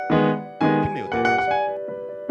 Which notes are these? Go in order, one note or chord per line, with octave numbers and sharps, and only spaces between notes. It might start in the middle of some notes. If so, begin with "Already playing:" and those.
Already playing: F#5
D#3 G#3 B3
D#3 G#3 B3 G#5
A#2 A#3 F#5
F#5
F#5
G#5